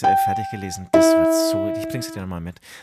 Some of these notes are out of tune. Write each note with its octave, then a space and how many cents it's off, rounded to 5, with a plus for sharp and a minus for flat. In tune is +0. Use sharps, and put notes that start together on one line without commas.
G5 -10
E4 -25